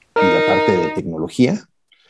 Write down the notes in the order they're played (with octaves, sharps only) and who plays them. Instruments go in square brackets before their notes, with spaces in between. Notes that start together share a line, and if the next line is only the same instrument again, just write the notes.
[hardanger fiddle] D#4 [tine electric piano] A#4